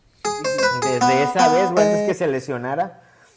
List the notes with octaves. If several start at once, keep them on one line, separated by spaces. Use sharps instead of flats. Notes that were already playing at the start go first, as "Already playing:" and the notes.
G#4
C5
C5
B4
G#4
B3
B3
G#3